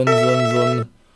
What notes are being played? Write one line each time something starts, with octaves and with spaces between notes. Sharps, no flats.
A4 E5